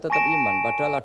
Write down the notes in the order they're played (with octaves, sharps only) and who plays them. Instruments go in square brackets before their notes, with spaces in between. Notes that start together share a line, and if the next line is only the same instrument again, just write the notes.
[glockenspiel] G#5 A5 C#6 A#6 D7 E7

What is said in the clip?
tetap iman? Padahal